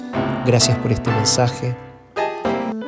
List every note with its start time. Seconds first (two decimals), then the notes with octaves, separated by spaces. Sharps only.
0.13 C#2 A2 C3
0.60 B1 A3 E5
1.06 C2 G2 G4 A4 A5
2.16 G4 G#4 D#5 G#5 A5
2.45 G3 A#3 C4 E4 G4